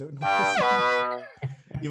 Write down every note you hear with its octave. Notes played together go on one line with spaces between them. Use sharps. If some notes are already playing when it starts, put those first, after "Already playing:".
G2 G5
B2 B4